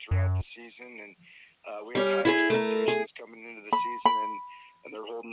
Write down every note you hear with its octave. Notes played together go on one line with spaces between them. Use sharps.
F#2
G3 C#4
E4 F4 G#4
A3 A#4
G#4
B5
B5